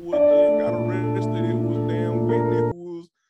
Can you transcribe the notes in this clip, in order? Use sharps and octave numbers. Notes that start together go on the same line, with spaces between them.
D4 D5
A4
A3
A#2
D4
A4
A3
A#2
D4
A4
A3
A#2
D4 A#4
A4